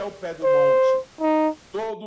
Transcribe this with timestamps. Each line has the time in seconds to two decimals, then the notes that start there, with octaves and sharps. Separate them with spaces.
0.44 C5
1.21 D#4